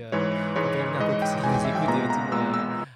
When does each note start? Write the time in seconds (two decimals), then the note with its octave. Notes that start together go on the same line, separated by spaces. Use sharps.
0.12 G#2 E3 G#3 C#5
0.56 G#2 E3 G#3 C#5
1.00 G#2 E3 G#3 D#5
1.22 G5
1.44 G#2 E3 G#3 G#5
1.54 G5
1.65 E5
1.75 G5
1.88 B1 A#2 G#3 B3 A#5
2.10 A#5
2.32 B1 A#2 G#3 B3 E6
2.54 E6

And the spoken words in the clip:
euh, bah, pour revenir un peu pour ceux qui nous écoutent et tout, euh,